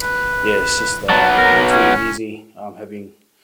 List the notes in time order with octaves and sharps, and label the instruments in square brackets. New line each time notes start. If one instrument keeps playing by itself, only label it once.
[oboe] B4
[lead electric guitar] F#3 B3 [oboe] A5
[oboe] A#4
C#4